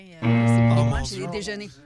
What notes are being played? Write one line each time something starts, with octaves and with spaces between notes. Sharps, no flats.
A#2